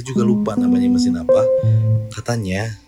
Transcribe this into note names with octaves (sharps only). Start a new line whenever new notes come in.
G#3
B3
C5
A2